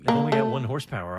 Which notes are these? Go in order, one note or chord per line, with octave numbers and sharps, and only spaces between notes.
A#3
A3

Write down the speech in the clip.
They've know? only got one horsepower.